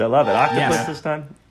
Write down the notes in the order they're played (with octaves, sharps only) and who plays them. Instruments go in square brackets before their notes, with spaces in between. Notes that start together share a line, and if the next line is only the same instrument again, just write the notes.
[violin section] A#4 A5 [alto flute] G5